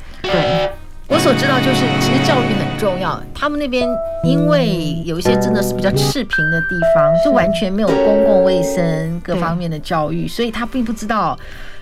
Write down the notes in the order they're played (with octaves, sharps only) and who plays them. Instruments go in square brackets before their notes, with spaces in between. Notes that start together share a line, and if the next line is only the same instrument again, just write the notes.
[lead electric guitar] F#4 D5
[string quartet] A2 C#3 F#3 B3 D#4 F#4
[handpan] E5
E3
[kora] B2 [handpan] G3
[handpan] C#3 G4 G#4
[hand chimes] G6
E5
[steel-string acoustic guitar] C#4 F#4 G4 A4 A#4 C#5